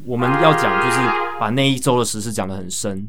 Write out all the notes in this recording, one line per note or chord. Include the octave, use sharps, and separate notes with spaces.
F4 G4 G#4 A#4 F5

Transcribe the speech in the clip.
我们要讲就是把那一周的时事讲的很深。